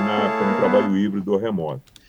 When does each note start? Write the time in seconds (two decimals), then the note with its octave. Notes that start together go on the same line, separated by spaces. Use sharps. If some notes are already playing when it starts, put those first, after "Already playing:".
Already playing: E4 G#4 C#5 F5 A5
0.18 A3 A4
0.40 B4
0.48 A#3 A#4
0.63 B3 B4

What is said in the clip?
na, como trabalho híbrido ou remoto.